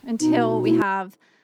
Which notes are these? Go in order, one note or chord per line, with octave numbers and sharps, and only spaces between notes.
B2 D#4
E4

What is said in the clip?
Until we have